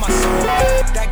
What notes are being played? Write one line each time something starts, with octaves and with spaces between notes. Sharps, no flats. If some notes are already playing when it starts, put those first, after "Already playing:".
A2 F#4
A4 F#5
C5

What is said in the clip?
my soul. That